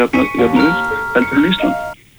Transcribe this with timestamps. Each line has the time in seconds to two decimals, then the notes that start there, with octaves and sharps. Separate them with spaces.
0.13 G#5 C#6 B6 C#7 D#7
0.38 D#2
0.56 A#5 F6
0.90 A4
1.22 C#7
1.60 D#5 F5